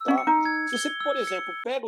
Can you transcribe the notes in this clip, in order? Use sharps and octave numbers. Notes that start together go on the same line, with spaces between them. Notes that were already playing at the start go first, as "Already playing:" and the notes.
Already playing: E6
C#4
C#7
D#4
G#6
G7
E6
C#7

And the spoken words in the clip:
tá? Se você, por exemplo, pega